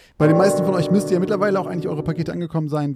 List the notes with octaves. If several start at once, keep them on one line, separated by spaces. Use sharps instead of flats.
B2 D3 D#3 G3 C4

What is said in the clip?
Bei den meisten von euch müsste ja mittlerweile auch eigentlich eure Pakete angekommen sein.